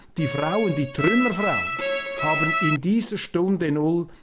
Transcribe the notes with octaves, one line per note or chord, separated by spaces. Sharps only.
C#5
E5
E5
C#5
E5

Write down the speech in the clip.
Die Frauen, die Trümmerfrauen, haben in dieser Stunde Null